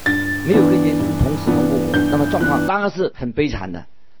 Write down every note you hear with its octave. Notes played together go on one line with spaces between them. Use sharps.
G2 A6
E3 B3 D4
G2
E3 B3 D4
G2 G6
E3 B3 D4 F#6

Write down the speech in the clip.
没有跟耶稣同死同复活，那么状况当然是很悲惨的。